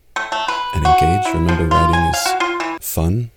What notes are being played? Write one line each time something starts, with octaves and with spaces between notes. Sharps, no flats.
A3
A3
B4
F#4
E4
F3
F4
G#5
F5
F#4
F4
E3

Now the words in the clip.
and engage. Remember, writing is fun.